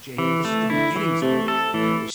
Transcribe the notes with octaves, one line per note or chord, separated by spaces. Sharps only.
C3 E3
A3
D3 E4
E3
C3 A3
A4
A2 E3